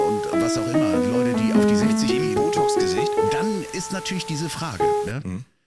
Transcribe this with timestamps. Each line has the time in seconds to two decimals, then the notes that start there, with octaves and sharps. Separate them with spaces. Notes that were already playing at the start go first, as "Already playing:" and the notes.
Already playing: G#4
0.33 E4
0.74 D#4
0.93 B3
1.14 B3
1.34 A3
1.55 G#3
1.81 A3
2.09 F#4
2.36 G#4
2.56 G#4
2.76 F#4
2.97 G#4
3.17 A4
4.80 G#4